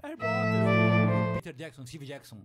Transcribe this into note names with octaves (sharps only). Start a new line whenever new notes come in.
A2 F3 A3 E5
D5
C5